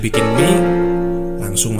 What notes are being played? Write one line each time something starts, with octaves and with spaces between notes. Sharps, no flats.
C#4 A4 A#4 D5
F3 A#3 C#4